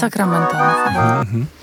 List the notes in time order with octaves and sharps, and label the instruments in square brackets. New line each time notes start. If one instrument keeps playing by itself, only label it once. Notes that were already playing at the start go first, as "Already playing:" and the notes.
[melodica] B3 D#4 F#4
D5
C#5
F#5
B3 D#4 F#4 G5
G#5
A5
G#5
F#3 A#3 D#4 G5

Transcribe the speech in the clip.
sakramentalny, fajnie. Mhm,